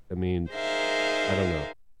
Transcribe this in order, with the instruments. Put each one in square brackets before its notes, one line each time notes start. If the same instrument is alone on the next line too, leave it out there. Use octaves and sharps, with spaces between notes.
[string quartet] D#4 G#4 A#4 C5 E5 F5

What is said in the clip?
I mean i don't know.